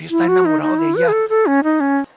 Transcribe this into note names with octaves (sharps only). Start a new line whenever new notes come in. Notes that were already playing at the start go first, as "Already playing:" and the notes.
E4
F#4
D#4
D#4
E4
B4
G#4
A4
A4
C#4
D#4
C#4